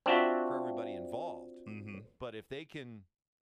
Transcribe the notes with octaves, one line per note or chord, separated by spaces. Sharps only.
C4 D4 F4 F#4 E5